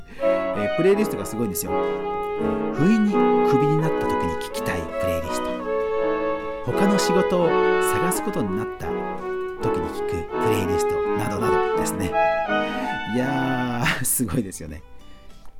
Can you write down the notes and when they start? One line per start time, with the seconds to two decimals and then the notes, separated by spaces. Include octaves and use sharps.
0.21 F#3 C#4 E4 C#5 E5
0.57 D#5 F#5
0.93 D#3 F#3 C#4 E4 G#4
1.65 D#3 F#3 C#4 E4 G#4
2.01 G#4
2.37 D#3 A3 C#4
2.73 F#4
3.10 D#3 F#3 B3 G#4
3.81 F#3 B3 D#4 G#4 B4
4.54 G#3 B3 E4 A4 C#5
4.90 C#5 E5
5.26 F#3 B3 D#4 B4 D#5
5.62 A4 C#5
5.98 E3 A3 D#4
6.70 F#3 B3 E4 G#4 B4
7.43 F#3 B3 D#4 F#4 A4
8.14 G#3 D#4 G#4
8.50 F#4
8.87 D#3 F#3 B3 E4 G#4
9.23 F#4
9.59 D#3 G#3 C#4 E4 F#4 A4
9.95 G#4
10.31 E3 B3 D#4 F#4 A4
10.67 G#4
11.03 G#3 D#4
11.39 F#4 A4
11.75 E3 A3 D#4
12.11 E5 G#5
12.47 D#3 G#3 B3 D#4 D#5 F#5
12.84 F#5 A5
13.20 E3 B3 D#4 F#5 A5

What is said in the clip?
えー、プレイリストがすごいんですよ。えー、不意にクビになった時に聞きたいプレイリスト。他の仕事を探すことになった時に聞くプレイリストなどなどですね。いやー、すごいですよね。